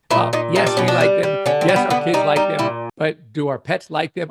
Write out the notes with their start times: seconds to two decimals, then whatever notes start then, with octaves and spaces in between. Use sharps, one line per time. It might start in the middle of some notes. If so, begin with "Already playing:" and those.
0.11 A#2 E4
0.33 A#2 D#4
0.55 G3 D#4
0.67 D4
0.77 B2 C#4
0.88 D4
1.01 G3
1.23 G3
1.46 D3 C#4
1.61 C4
1.69 G3
1.76 B3
1.90 D3 B3
2.14 G3 D#4
2.36 G3 D#4
2.59 A#2 E4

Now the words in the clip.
Well, yes, we like them. Yes, our kids like them. But do our pets like them?